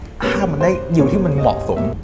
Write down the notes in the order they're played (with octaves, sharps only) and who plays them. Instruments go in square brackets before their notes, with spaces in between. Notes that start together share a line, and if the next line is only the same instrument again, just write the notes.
[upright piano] B2 G3 A#3 C#4 B4
C5
B2 G3 A#3 C#4 C#5
D#5
B2 G3 A#3 E5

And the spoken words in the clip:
ถ้ามันได้ยิวที่มันเหมาะสม